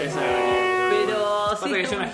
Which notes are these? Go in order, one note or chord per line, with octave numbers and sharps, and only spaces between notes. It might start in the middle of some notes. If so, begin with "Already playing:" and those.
B2 G3 A#3 C#4 F#4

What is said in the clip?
esa era la que iba, pero. Pero bueno. sí Pasa que Jonah bueno.